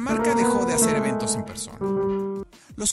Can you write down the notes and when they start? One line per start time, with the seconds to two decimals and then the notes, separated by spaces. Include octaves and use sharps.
0.09 A3
0.19 A#3
0.30 A#3
0.40 B3
0.72 A#3
0.82 A3
0.93 G#3
1.81 G3
1.97 G3